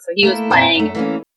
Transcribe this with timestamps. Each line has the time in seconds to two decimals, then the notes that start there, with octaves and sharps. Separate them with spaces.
0.23 A3 A#3 E4
0.50 F2 A#2 C4 D#4 C5 G5
0.75 F#2 A3
0.95 E3 A#3 C#4